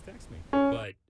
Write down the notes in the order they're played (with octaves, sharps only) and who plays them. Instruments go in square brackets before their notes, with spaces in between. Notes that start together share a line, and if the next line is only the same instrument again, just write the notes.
[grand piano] C#4